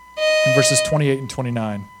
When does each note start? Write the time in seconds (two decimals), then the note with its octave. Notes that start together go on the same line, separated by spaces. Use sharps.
0.19 D#5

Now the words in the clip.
in verses 28 and 29.